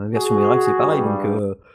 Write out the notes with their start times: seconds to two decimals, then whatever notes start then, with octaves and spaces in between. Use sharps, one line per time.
0.13 F#4 G#4
0.81 G2 G3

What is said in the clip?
La version Mega c'est pareil. Donc euh,